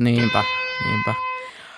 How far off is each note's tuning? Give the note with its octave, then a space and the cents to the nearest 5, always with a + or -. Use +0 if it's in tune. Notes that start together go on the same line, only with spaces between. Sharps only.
C5 -40